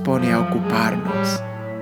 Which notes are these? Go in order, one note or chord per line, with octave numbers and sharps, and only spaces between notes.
F3
G#3
G3